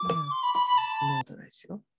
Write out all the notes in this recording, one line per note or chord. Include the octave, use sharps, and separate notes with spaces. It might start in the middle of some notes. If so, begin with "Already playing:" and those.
Already playing: D6
C6
B5
B5
B5
A5